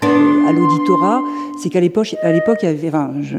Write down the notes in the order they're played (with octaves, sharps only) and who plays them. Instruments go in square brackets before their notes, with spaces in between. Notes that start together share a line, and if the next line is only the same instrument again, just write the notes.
[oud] B3 D4 [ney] C6
[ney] D#5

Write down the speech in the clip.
à l'auditorat, c'est qu'à l'époque, à l'époque,